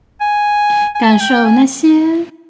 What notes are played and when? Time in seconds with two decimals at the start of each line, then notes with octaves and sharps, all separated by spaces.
0.20 G#5
0.95 G#5
1.03 A5
1.12 G#5
1.20 G5
1.45 G#5